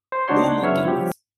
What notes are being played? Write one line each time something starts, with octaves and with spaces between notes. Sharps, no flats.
C5
C#2 D4 D#4 F#4 C#5 C6
F#2 C#3 B3 C#5 E5 F6
F3 G3 G4